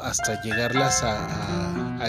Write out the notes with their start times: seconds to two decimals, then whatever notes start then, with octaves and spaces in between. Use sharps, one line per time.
0.19 F5 G6
0.51 G#6 A6 E7
0.75 C5 F#5 E6 G#6 C7
1.19 A1
1.49 F3
1.76 B2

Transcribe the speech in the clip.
hasta llegarlas a, a,